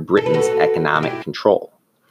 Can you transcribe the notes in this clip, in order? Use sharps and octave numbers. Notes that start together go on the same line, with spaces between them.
A4
B4
F#4 A4
F#4
E4 G4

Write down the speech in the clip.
Britain's economic control.